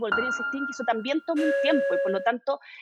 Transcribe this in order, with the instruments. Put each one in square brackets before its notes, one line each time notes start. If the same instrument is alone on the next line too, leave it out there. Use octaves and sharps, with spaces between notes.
[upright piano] F6
[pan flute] C#5